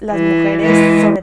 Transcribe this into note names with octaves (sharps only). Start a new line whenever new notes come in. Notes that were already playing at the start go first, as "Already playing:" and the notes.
E3
E3 G#3